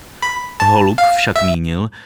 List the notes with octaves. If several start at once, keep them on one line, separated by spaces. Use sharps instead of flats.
B5
A5
F5
E5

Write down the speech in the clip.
Holub však mínil,